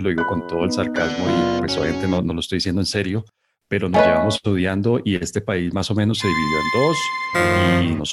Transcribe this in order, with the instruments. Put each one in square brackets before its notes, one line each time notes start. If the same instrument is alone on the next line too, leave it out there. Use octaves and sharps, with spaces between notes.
[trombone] F2 [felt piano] B5 F#6
[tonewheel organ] B3 [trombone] D#4
[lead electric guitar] D5 F#5 [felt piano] F#6
[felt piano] F#1 [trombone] F4
[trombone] F#3 [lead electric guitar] C#4
[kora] A3 C#4 B4 [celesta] D#5 G#5
[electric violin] C6 C7 [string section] A6
[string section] F#2 A2 D#3 [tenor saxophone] F3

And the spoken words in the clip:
lo digo con todo el sarcasmo y pues obviamente no, no lo estoy diciendo en serio, pero nos llevamos odiando y este país más o menos se dividió en dos y nos